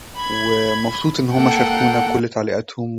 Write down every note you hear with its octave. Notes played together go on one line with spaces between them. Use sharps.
B5 G#6
A#3 A4 F#5 G5